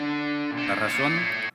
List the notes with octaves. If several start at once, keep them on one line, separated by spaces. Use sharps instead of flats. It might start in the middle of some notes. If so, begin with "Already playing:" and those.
Already playing: D3
A#2
C3
A#2
A2
A#2
A2